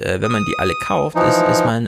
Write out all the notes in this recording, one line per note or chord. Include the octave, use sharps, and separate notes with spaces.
D#6
E3 F3 D#4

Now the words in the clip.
äh, wenn man die alle kauft, ist, ist man,